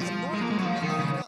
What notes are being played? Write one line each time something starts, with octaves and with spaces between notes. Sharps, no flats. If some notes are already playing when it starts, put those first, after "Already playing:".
F3
G#3
A#3
G#3
F#3
F3
D#3
C#3